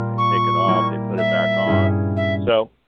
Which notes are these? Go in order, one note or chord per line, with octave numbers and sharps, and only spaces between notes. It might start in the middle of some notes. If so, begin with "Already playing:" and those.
Already playing: A#2 G3 A#3 F4
C#6
G3 A#3 E4
E5
G2 G3 C#4 E4 G#4
E5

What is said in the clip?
They take it off. They put it back on. So